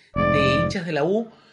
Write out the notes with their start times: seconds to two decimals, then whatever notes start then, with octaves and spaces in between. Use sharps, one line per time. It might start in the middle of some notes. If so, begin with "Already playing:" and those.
0.16 F1 G#2 D5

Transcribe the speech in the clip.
de hinchas de la U